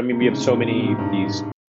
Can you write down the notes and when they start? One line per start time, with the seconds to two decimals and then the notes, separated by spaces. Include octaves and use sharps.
0.12 C3
0.21 C#3
0.30 G#2
0.40 A2
0.49 G#2
0.59 C3
0.68 B2
0.77 A2
0.86 G#2
0.98 G2
1.11 G#2
1.24 G2